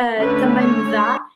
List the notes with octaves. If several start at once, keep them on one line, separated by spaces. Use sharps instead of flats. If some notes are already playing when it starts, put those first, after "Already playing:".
D3 A3 C#4 B4
C#5